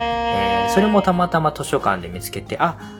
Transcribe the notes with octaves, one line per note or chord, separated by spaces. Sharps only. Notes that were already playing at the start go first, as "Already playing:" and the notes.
Already playing: A#3